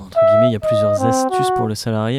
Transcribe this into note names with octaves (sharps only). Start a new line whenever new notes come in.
E5
D#5
C4
F#4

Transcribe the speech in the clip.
entre guillemets, il y a plusieurs astuces pour le salarié.